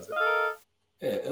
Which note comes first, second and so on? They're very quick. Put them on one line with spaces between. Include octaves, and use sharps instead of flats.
D#5 F5 A4 A#4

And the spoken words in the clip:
Zé. É,